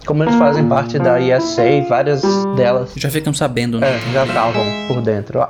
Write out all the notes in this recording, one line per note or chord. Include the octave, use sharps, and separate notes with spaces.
A#3
A#2
F3
E4
F4
G3
A2 F3
C5 E5 F5
G#3 E5